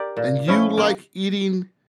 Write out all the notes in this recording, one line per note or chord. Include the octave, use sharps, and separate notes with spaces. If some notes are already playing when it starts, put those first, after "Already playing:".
Already playing: G4 A#4 D5
A#2
F3 C#4 E4
A#3